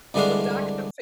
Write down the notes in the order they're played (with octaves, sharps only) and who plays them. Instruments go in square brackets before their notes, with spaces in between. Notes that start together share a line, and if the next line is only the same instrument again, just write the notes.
[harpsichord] C2 D3 E3 G#3 D4 F5